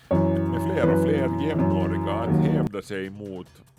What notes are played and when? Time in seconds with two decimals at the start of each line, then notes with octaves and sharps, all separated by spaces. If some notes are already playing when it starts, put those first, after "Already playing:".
0.11 F#2 E3 C#5
0.83 F#2 E3 B4
1.54 F#2 E3
2.27 D#2 D#3 F#3